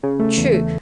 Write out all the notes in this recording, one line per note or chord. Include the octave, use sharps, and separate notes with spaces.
C#3
A3
E2
A3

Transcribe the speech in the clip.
去。